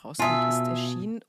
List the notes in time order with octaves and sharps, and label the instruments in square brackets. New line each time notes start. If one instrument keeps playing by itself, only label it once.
[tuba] B2 [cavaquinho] F4 E5 [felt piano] G#5 A5 D#6